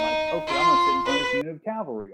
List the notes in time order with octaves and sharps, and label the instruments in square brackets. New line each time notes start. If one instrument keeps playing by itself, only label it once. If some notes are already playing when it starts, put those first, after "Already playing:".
Already playing: [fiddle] D#4
F4
B4